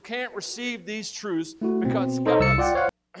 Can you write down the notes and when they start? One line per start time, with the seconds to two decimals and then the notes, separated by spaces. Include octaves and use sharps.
1.61 A3 E4 F#4
1.85 B2 C4
2.26 D#4 A4 C5 C#5 D#5
2.40 C2 E6 A6 C#7
2.58 F4 D5 F#5 G5
2.74 C5 C#5 F5 F#5